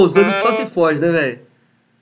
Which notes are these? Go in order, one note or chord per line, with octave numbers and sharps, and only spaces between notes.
F3
G3
A3